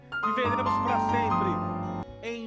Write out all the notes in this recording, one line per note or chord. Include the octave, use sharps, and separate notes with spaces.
F6
A3 C6 D#6
G2 A#5 D6
G1 A5 C6
A3 G5 A#5
G2 G5 A#5
F3 C6 D#6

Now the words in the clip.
viveremos para sempre, em